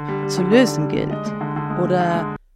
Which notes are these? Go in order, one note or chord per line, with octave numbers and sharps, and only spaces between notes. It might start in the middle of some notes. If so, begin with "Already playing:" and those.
Already playing: D3
G3
G3
D3
D3 D5
D3
G3
G3
G#3 D#5
G#3
D3
D3
G#3
G#3
D3
G#3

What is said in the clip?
zu lösen gilt oder